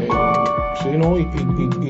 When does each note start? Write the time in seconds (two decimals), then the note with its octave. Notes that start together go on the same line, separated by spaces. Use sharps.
0.10 D5 F#5 C#6
1.34 C3 F3 F#3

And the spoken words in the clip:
Eh, sí, ¿no? Y, y, y,